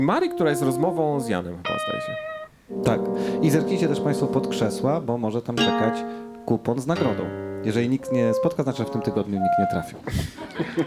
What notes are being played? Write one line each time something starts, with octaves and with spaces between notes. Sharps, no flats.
F4
A#3
D#5
B1 G3 G#3 A#3 B3
A#3 G#4 A#5
G2 C#4 A#5
C5
C#3
F5